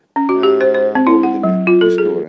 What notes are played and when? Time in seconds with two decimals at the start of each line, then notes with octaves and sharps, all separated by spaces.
0.16 C#4
0.29 F#4
0.43 G4
0.61 C5
0.74 C5
0.95 C4
1.07 E4
1.23 F#5
1.43 F#3
1.67 F4
1.81 A4
1.98 G#4